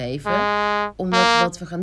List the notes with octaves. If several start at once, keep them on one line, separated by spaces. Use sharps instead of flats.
G#3
A#3